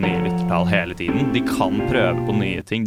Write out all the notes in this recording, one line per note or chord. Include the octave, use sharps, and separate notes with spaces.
F3 A4 C#5 F#5 A#5
A3 C4 C#4 E4 G4 A4
B2 A#3 D4 F4 G4 F5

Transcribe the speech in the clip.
nye lyttertall hele tiden. De kan prøve på nye ting.